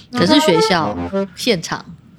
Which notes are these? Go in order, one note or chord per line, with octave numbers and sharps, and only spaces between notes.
B3
D#4
A4
G#2
F2
G3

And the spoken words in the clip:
可是学校。现场，